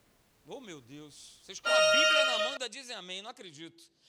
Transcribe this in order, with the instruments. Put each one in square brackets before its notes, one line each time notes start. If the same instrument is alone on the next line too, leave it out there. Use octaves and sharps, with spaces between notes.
[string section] D#5 [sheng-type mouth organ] F6